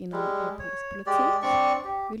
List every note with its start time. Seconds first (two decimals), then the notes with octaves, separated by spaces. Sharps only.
0.12 G3 G#3
0.59 C#5
1.06 G#3 G4 D5
1.42 C4 D4 D5 C#6
1.84 G4